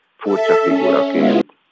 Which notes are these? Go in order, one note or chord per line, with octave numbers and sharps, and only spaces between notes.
A4 E5
C#4
G#3 B3 E4 F4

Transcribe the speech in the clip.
furcsa figuraként.